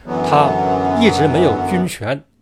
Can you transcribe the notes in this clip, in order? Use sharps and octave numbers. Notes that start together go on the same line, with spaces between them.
F#2 D3 E3 F#3 B3